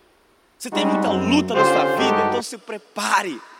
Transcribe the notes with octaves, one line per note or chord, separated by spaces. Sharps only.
G3 G#3 C4 D#4 F#4
F#2 F#3 C4
D3 C#4 F4 G4 C5
G2 G#3 D#4 F#4 G4 A4